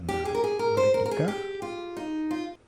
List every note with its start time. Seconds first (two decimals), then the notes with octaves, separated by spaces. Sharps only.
0.09 G4
0.25 G#4
0.35 A#4
0.44 G#4
0.59 A#4
0.77 C5
0.94 A#4
1.06 A#4
1.11 G#4
1.28 G4
1.62 F4
1.97 D#4
2.31 F4